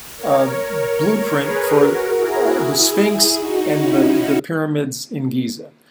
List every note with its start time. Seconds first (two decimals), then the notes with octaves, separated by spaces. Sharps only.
0.17 A#4 C#5
1.37 G#4 B4
1.77 F#4 A#4
2.17 E4 G#4
3.38 D#4 F#4
3.78 C#4 E4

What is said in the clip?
uh, blueprint for the Sphinx and the, the pyramids in Giza.